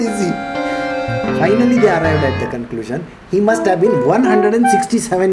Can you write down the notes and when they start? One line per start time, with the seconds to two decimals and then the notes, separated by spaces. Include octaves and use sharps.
0.06 C#4 F5 G5
0.55 D4 C5
1.08 A#2
1.24 G2 C3 A3
1.77 D2 D5 F5 C#7
2.04 G1 F#2 G#4 A5 G#6
3.50 E4
3.85 B4
4.24 F#4
4.64 G5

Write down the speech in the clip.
is he? Finally, they arrived at the conclusion he must have been 167